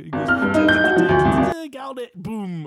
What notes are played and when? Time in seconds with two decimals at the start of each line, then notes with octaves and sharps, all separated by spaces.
0.13 G#1
0.28 F6
0.42 G2
0.54 D#4
0.68 G6
0.84 F#4
0.96 F3
1.09 D2
1.25 C2
1.38 G#1